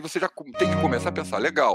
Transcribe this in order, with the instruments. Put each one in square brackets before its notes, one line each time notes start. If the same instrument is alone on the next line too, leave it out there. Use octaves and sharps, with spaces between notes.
[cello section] F#2 D#3 F#3 D#5